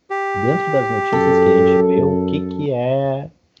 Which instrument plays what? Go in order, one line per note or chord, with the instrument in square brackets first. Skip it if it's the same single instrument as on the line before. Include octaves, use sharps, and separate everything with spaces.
[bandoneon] G4
[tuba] F#2 [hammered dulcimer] A4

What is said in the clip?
dentro das notícias que a gente vê o que, que é